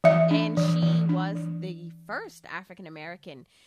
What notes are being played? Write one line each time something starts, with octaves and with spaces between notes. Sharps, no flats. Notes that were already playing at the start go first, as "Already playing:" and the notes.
E3 E5
D4
E3
E3
D4
E3